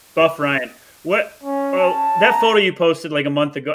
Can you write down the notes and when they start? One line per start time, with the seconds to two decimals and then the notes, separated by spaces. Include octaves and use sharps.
1.43 C#4
1.79 A5
2.24 A#5